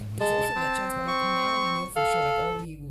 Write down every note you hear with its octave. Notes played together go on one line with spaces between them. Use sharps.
G#3 A5
C4
C#6
A4 F5